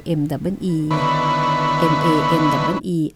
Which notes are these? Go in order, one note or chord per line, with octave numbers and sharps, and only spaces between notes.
D3 D#3 B3 C#4 E4 B4